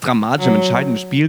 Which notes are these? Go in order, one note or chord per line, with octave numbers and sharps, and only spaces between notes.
F#3